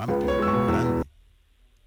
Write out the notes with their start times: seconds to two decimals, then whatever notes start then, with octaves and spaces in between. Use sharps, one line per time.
0.08 C#2 B4
0.23 B3 C#5
0.38 G#3 E6
0.47 C#6
0.53 B2
0.68 E2 E6
0.82 B3